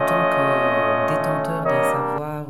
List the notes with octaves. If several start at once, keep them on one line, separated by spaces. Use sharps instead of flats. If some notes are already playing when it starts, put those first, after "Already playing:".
Already playing: A3 C#4 F4 C#5 D#5
G3 A#3 D4 C#5 D#5